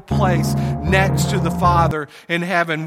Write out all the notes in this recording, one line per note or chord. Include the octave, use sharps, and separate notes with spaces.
D#2 C#3 G#3
D#2 C#3 G3
F3
D#3
F3
D#2 C#3 F3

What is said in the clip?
place next to the Father in heaven.